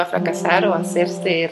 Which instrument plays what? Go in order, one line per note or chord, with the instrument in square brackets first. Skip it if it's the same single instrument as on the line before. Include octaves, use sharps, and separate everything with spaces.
[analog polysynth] F3 G3